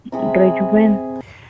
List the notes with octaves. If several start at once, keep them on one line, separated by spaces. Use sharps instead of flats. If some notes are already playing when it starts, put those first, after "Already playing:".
C3 G#4 B5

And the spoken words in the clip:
rejuven.